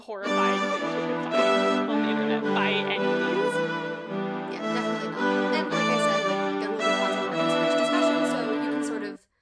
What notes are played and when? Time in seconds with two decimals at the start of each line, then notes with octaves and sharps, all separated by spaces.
0.24 G3 B3 D4 D5
0.79 E3 B3 D4
1.33 G3 B3 D4 E5
1.88 D3 A3 D4
2.42 D3 G3 D4 B4
2.96 E3 G3 B3 D4 B4
3.51 E3 A3 D4
4.06 E3 G3 B3 D4
4.60 E3 A3 D4 E5
5.15 G3 B3 D4 B4
5.70 E3 A3 D4 D5
6.24 G3 D4
6.79 G3 B3 D4 E5
7.33 E3 B3 D4 E5
7.88 E3 B3 D4
8.43 D3 B3 D4